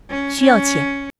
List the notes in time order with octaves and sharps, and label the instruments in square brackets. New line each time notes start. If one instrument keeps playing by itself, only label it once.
[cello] C#4
C#4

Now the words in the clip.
需要钱。